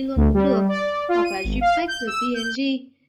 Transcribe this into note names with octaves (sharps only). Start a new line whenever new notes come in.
D2
G3
D5
F4
D#7
G#1
F5
G6
E6
G6